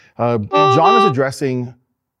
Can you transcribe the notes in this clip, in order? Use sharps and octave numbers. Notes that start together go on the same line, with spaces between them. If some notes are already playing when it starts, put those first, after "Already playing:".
D4 G4
G4